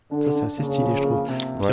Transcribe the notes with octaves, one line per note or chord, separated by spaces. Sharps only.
D3 D4
D4
C#3 A#3
F3
A#3
C3